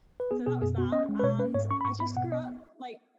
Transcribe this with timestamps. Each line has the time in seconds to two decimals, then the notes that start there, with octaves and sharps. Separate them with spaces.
0.20 B4
0.31 B3 G#4
0.47 B2 G#4
0.62 F#2 G#4
0.78 B3 F#4
0.92 C#4 D#5
1.09 G#3
1.19 B4
1.24 B2 C#5
1.39 C#4 B4
1.55 G#2 C#5
1.71 C#4 C#6
1.81 B5
1.85 G#2 C#6
2.00 B3 B5
2.17 B2 F#5
2.32 B3 D#5